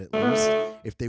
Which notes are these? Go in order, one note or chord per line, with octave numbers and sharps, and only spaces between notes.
A3
B3
A3